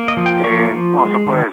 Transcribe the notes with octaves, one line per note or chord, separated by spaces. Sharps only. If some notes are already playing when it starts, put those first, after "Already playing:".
Already playing: A#3
D#5
F3
G5
A#3 C#6
F3
G#3
D#3